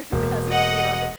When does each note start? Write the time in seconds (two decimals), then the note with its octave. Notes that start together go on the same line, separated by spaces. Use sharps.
0.12 E1 A#3
0.49 D#5 F#5